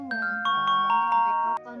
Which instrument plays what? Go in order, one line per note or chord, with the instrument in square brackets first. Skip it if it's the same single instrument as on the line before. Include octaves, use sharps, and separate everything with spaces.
[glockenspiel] G6
F6
C#6
C#6
A#5
A#5